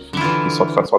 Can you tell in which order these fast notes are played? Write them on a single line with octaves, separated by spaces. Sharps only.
D3 E4 F4 E3